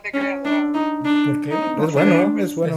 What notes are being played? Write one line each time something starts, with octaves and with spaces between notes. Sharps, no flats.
C#4
D4
D#4
D4
D#4
D4